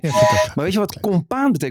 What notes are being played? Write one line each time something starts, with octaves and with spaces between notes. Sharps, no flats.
D#5 G#5 B5